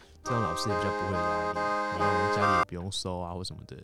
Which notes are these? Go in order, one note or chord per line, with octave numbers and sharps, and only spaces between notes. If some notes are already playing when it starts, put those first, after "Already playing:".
D#4 G4 C5
G#3 D#4 G#4 C5
G#3 D#4 G#4 C5
G#3 D#4 G#4 C5
G#3 D#4 G#4 C5
D#4 G4 C5 F5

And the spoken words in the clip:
这样老师也比较不会有压力，然后家里也不用收啊或什么的。